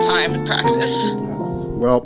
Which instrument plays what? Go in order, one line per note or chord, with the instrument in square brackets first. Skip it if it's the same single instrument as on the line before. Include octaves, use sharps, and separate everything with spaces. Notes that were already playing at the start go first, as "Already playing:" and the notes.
Already playing: [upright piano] F3 A4 A5
D2
C3 A#4 A#5
G#3
F3